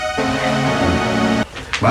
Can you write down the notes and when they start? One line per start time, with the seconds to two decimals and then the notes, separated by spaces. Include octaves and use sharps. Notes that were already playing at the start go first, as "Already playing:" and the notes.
Already playing: D#5 F#5
0.17 C#3 A3 C4
0.65 A#2 F#3 A3 C#4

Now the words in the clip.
Damn, man.